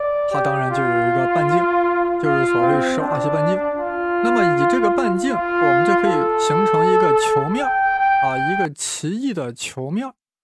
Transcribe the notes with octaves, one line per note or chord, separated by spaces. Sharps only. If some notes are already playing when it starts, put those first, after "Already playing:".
Already playing: D5
G4
F4
F4
C4
D4
F4
F4
A4
G5
G5